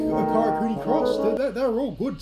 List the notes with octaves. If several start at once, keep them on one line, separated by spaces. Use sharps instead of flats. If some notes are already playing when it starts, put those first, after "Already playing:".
Already playing: B2 A3 D#4
D#3
C#3
D#3 G#3 D#4 A4 C#5
B3
C#4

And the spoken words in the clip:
Cooney Cross. They, they, they were all good.